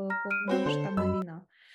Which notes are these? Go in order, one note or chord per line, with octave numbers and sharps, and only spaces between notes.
A#5 F6 A#6
F6 D7 D#7
C4 F#4 B4 C#5
D3 A4 C5
F#2 F#4 D#5 B5 E6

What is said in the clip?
повномасштабна війна.